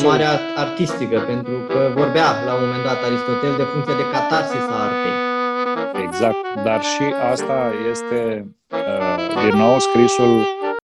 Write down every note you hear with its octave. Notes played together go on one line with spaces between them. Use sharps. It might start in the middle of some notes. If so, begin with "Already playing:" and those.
Already playing: E4
E3 A#3 C#4
E3 A#3 C#4
B3
E3 G3 B3
E3 A#3 C#4
E3 A#3 C#4
B3
B3
B3
D4
E3 A#3 C#4
B3
B3
B3
E3 A#3 C#4
G3 B3 D4
F#4
G4
F#4
C#4
D4
D4
C#4
D3 G3 A#3
E3 A#3 C#4
D4
E4
E4
B3 D4 F#4
A#4
G4
D4 G4 A#4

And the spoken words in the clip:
chemarea artistică, pentru că vorbea la un moment dat Aristotel de funcția de catarsis a artei. Exact, dar și asta este, uh, din nou, scrisul